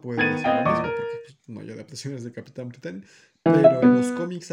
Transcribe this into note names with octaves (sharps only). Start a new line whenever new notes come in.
D#3 B3 G#6 A6 D#7
B3 C4 D#5 F5 G5
E2 A#2 D#5 C#6 D6
A#4
E3
E5
B3